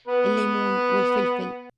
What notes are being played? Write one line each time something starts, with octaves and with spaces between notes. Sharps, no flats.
B3 B4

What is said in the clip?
الليمون والفلفل